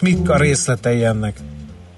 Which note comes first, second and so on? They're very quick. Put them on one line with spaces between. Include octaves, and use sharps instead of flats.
F#3 E2 F3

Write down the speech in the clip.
Mik a részletei ennek?